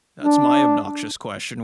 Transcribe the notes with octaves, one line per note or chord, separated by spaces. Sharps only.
D4